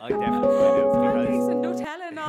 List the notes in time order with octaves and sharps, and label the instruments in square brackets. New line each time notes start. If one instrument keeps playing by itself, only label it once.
[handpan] G#4
B3
C#5
C#5
G#4
B3
B3
B3